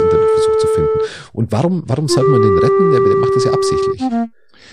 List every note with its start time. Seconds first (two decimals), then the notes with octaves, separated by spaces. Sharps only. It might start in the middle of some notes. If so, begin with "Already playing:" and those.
Already playing: A4
2.09 F4
2.19 G4
3.99 C4
4.10 A#3